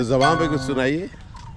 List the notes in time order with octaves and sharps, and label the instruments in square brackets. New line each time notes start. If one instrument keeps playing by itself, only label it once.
[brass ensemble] C3 [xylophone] F5 C#6 F#6